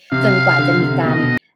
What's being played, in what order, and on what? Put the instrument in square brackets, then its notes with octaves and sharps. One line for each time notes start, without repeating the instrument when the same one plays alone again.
[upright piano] C3 [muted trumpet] F5
[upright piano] D3
C3
[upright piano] B2 [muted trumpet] D#5